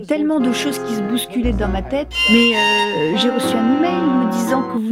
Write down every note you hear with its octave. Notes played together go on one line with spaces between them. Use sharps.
C3 F3 G#4
A#1
F#3 F4
C6 F6
A#5
C4 D4 C5
F#2 A2 G#3
F#3 C#6
A2 B3 C6